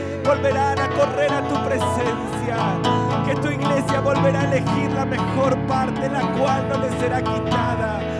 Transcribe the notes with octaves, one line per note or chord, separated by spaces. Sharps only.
B2 A4
A3
B2 F#4
A3
B2 C#4
A3
B2 B3
A3
A2
E3 A3
A2 B3
E3 A3
A2
E3 A3
A2 A3
E3 A3
C#3
F#3 A3
C#3
F#3 A3
C#3
F#3 A3
C#3
F#3 A3
A2 A3
A3
A2
A3
A2 B3